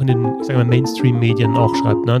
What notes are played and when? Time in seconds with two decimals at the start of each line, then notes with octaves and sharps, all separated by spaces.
0.09 E4 G4 G5
0.24 C4 G#5
0.40 E4 A4
0.54 C4
0.69 E4 A4
0.84 A#3 A5
0.99 D4 G4
1.15 A#3
1.29 D4 G4
1.44 C#4 A#5
1.54 A#5
1.59 G#4
1.64 F4 B5
1.74 C#4 A#5
1.89 F4 G#4